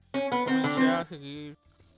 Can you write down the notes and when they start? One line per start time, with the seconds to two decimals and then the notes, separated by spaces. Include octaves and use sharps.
0.14 C#4
0.32 B3
0.47 C4
0.64 D3
0.77 C4